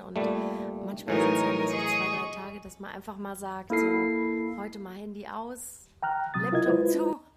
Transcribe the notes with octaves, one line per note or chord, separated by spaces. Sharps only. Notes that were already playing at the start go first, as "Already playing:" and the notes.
A#2 G3 A3
A2 E3 F#3 D#4 A#4 C#5
G#4 D#5 C#6
A#3 E4 A4 C7
G5 A#5 F6 F#6
C3 F#3 D#6 A6
E4 F4 A#4 D#5 G#6
G#3 E4 F4 B4 C5